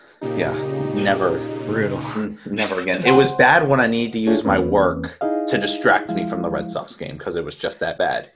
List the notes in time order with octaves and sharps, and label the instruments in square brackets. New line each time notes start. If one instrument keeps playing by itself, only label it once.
[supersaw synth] A#2 C#3 D#4 [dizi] G4
[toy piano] C5 C#5 F#5 G#5 C6
[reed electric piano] D4 E4 F4 G#4 A4 C#5
E2 E3 A#3 C4 C#4 B4
D#4 E4 G#4 D#5 F5
F3 G#3 E4 F5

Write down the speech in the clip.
Yeah, never, Brutal. never again. It was bad when I needed to use my work to distract me from the Red Sox game because it was just that bad.